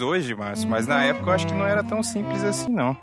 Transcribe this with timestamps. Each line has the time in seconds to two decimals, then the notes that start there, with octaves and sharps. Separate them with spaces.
0.53 G2 A3
0.87 B3 C#5
1.21 G2 E3
1.78 A#3
2.19 C3 E4